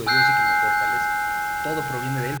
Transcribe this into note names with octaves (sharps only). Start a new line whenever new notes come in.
G#5 E6 F#6 G6 C7